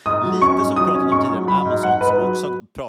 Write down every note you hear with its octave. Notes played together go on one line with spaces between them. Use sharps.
G#2 D#6
F#3
C#4 C#6
G#2
F#3 D#6
C#4
G#2 C#6
F#3
F#3 B5
G#2
G#2 F#5
G#2 B4
F#3